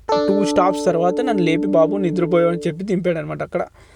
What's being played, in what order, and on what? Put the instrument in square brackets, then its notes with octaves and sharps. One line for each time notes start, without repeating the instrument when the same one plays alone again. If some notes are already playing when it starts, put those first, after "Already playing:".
[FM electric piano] D4 A4